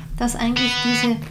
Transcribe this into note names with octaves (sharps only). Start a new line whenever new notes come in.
B3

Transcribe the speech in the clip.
dass eigentlich diese